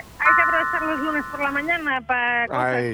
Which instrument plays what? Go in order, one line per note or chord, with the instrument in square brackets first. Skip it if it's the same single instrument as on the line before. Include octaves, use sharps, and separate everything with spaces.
[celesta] C6 D6 E6 F#6 A6 A#6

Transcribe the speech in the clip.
Hay que aprovechar los lunes por la mañana para cosas Ay.